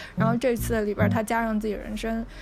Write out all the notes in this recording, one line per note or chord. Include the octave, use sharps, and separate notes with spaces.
C#3 F#3
A#1
G#2 F#3 A#3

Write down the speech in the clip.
然后这次里边他加上自己人声，